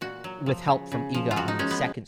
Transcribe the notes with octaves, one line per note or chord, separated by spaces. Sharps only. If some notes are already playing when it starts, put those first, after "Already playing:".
A#2 F#4
F#3
F3
C#3
C#3
F3
F4
F3 F#4
D#4
G#3 C#4
B3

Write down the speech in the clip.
with help from Iga on second